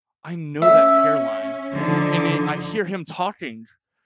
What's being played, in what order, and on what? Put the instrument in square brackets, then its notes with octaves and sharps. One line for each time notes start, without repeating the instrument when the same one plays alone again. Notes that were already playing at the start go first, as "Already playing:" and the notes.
[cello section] C#4 [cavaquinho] E5
[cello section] D3 F3 D#4